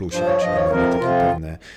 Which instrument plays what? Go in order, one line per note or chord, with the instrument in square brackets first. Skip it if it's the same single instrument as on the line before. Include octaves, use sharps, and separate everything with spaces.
[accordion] G2 F3 C5
C#5
G2 F3 D#5
C#5
F2 C3 F3 A#4
F2 C3 F3 F4